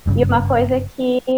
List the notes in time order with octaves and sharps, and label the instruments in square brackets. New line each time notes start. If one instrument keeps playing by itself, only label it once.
[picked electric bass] F#1 G2 A#2 C#3